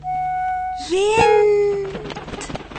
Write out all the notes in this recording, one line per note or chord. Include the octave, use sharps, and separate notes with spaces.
F#5
A#4 B4 G5 G#5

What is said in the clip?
wind,